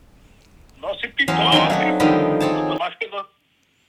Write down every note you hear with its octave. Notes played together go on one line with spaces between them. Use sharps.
E2 F#3 C#4 C5 F5
D#3 F#3 A#3 C4 D4 D#4
F#3 A3 F#4
D3 D#3 F3 G3 B3 D#4
C4 G#4 C#5 A5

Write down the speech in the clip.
No, sí pintó, nomás que, no- nomás que no,